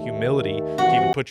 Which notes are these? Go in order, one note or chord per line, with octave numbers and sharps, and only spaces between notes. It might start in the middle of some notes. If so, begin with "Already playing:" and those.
Already playing: D#2 D#3 A3
C2 C3 E3 F#4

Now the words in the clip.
humility to even put